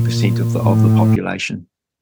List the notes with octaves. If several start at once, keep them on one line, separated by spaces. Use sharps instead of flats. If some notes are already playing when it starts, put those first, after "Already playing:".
Already playing: A#2
A2